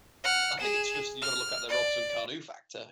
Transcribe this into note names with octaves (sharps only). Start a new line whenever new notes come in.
F#5 F6
G#4 E7
F6
D5